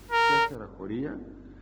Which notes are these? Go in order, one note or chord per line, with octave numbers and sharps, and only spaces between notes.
A#4